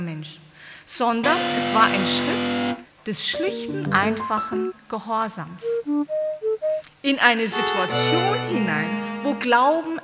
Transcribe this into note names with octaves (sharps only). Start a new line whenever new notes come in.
B3 F4
D5
A#3
D3
G2
A3
C6
E6
F#4
A#4
D4
D#5
A4
D#5
F#4 G#4 A4
B2 A4 D5 F#5 F#6
G#3 A#3